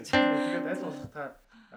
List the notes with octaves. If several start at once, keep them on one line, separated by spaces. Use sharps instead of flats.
C4 D4